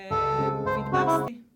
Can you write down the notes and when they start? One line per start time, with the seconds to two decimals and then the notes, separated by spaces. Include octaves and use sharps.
0.11 C#2 A4
0.38 C#3 G#3 C4
0.65 C#2 C5
0.92 C#3 G#3 C4 F#4
1.06 E4